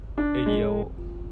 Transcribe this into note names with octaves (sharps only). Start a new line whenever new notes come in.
D4
G#3